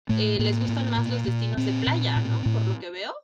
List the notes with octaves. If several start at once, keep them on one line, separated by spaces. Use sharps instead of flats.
A2 A3
A2 A#3
A2
A#2
A#2
A#2 C4
A#2
A2
A2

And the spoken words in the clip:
eh, les gustan más los destinos de playa, ¿no? Por lo que veo.